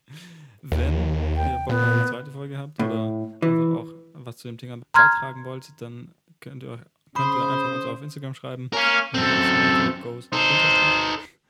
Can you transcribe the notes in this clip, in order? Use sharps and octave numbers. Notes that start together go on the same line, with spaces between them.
D#2
G5
A#2 B3
A2
E3
A#5 C6 F6 G#6
C#3 C5 B5 D#6
C#4 A#4 F5
F#2 C4 A4
D#4 A4 C5